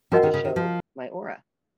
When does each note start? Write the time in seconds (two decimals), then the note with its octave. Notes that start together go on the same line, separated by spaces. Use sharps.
0.12 F3 C#4 F#4 A#4 D#5 F#5
0.23 D#3
0.34 C#3
0.45 D#3
0.56 F3